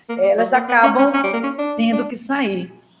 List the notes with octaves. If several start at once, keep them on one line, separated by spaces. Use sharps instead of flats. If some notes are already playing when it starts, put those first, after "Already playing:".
A#3
G3
F#3
A#3
B3
C#4
C#4
C#4
G3
A#3
C#4
D4
D4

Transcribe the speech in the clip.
elas acabam tendo que sair.